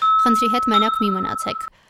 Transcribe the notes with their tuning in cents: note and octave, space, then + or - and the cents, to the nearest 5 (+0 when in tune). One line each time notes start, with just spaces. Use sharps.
E6 -30
E6 +5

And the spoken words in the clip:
խնդրի հետ մենակ մի մնացեք։